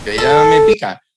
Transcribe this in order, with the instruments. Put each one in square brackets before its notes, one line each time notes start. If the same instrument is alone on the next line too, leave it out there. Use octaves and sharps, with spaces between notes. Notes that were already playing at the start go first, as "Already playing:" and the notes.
[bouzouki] A4